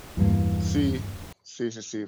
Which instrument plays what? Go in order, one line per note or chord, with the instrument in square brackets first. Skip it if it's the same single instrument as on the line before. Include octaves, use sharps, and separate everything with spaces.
[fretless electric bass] E2 G2 A#3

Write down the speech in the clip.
Sí, sí, sí, sí.